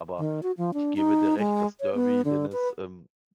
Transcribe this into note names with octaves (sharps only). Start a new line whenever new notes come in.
D#3
F#4
F3
D4
D#4
G#3
C#5
B3
D3
B4